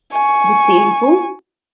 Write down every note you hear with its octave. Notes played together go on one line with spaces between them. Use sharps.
G#5 C#6